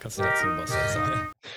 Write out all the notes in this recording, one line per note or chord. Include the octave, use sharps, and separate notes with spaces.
G4 A#4 D#5
D#4
G4 A#4 D#5
D#4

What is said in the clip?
Kannst du ja. dazu was sagen?